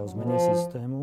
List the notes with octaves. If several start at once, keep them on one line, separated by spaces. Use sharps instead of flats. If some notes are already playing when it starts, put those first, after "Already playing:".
F#3
B2
F3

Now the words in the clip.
o zmene systému.